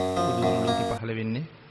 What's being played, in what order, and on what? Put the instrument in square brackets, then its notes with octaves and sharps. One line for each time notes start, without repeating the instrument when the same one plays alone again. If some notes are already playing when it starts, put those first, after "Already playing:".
Already playing: [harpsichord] F#2
F3
F#2
A#3